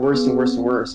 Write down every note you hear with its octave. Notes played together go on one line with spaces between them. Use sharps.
G#4
B3
C4